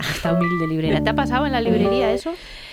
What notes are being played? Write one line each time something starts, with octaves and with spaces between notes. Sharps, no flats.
F3 C#5 E5
D6 B6
D2 D4
F#2 F3 F#3 A#3
A#1 G4 D5